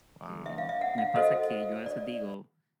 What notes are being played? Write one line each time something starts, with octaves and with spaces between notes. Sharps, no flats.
E5
F5
E5
F#5
F5
F#4 A4 C5 D#5
D5